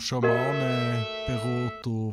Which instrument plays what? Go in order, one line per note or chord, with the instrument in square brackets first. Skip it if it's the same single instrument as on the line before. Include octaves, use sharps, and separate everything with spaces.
[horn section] A3 E5 [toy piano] F#4 A#4 D#5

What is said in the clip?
Schamanenberater